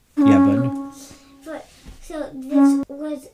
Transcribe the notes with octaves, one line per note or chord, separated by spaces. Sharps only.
D4
C#4
C#4